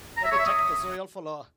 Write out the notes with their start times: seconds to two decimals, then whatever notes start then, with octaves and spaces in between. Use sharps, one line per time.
0.17 A#5
0.24 E5
0.31 C#5
0.39 E5
0.46 D#6